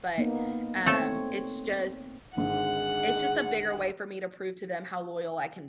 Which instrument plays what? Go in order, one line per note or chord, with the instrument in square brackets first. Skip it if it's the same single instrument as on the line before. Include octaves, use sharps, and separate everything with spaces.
[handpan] A#3 B3 D#4
[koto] A3 A4 [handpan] C4 C#5
[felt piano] G#1 G#2 D3 [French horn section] D#4 G#4 [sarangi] F#5